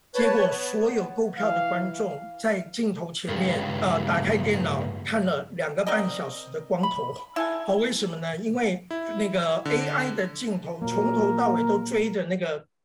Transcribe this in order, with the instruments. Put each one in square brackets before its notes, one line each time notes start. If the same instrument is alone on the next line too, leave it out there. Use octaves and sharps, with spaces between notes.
[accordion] B4 C#5 A5
B3
[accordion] E3 [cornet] F5
[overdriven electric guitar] C#2 G2
[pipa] C4 A#4 D5 D#5
B5
E4 A4 G#5
[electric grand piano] E4
D3
[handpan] A#2 F#3 [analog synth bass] A#3 [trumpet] A#4